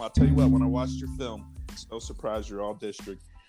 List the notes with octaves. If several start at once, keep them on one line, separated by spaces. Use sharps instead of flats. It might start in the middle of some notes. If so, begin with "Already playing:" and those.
D#2 D3 F3 C4